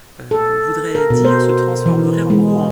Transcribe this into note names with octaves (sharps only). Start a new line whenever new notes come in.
A4
A#4
B2
C5
E3
G#3